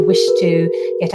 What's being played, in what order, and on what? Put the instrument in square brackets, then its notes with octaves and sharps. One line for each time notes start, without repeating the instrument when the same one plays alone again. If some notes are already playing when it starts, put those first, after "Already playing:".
Already playing: [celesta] F#4 G#4
A#4
B4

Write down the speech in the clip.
wish to get